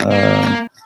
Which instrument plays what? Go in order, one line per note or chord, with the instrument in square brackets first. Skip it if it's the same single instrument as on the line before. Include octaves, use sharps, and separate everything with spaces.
[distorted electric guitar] A#3